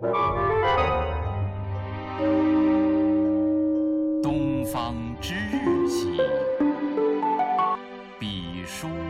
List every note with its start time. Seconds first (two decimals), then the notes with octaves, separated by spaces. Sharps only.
0.01 F#2 A#2 G3
0.13 G#4 B5 C#6 D6
0.34 F4 G4
0.50 A4
0.63 G4 G#4 C5 F5 F#5 B5
0.76 A#2 C4 C#5 F#5 A#5 D#6
2.18 D#4 C#5
5.53 C#4
5.67 F4
6.19 C5
6.60 D4
6.97 A4
7.23 A5
7.39 F#5
7.59 C#6